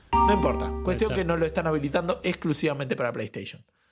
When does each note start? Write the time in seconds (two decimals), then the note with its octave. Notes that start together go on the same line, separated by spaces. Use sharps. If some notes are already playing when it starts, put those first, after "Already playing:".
0.13 C#2 A#3 C4 G4 A#5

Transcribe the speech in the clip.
No importa, cuestión que no lo están habilitando exclusivamente para PlayStation.